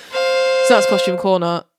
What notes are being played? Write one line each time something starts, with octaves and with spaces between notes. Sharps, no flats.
C5 F5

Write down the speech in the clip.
so that's costume corner.